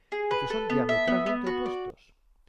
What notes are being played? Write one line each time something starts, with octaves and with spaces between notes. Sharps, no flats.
G#4
B4
A4
B3
E5
B3
B3
F#4
D5